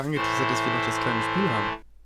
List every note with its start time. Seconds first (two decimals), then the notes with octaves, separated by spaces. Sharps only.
0.15 A2 E3 A3 C5
0.94 C5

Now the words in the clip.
ja angeteasert, dass wir noch das kleine Spiel haben.